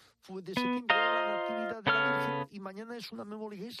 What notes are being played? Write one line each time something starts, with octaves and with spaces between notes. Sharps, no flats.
B3
F4 C5 D#5 F5 A#5
C#3 B3 A4 C#5 F6